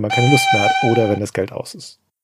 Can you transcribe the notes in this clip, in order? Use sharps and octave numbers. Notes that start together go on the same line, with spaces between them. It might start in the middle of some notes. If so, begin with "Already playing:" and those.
G5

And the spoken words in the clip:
man keine Lust mehr hat oder wenn das Geld aus ist.